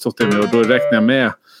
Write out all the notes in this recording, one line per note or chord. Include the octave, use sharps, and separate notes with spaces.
C#3
F3
A#3
C#4
D3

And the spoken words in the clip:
Tottenham i år. Då räknar jag med